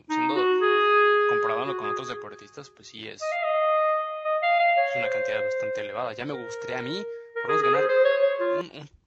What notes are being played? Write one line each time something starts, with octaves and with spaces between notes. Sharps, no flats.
D#4
F#4
G#4
F#4
G#4
D#5
F5
D#5
D#5
F5
F5
C#5
C5
A#4
A#4
G#4
G#4
C5
C5
C#5
C#5
F4